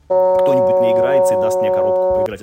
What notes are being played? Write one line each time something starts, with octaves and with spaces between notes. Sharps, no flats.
F#3
F#3